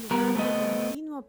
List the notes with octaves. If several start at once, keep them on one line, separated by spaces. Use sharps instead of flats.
G3 B3 A#4
A3 B3 C4 D#5